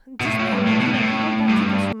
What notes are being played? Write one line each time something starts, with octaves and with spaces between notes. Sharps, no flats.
B2
A2
A2
G2
A2
B2
A2
G2